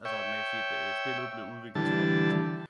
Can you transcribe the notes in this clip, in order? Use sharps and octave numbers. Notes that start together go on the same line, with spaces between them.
C#5 E5 G5
D3 E3 G3 A5